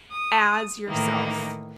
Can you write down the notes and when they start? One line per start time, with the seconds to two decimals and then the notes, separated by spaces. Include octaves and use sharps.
0.11 D#6
0.86 A2 D#3 E3 A#3 D#4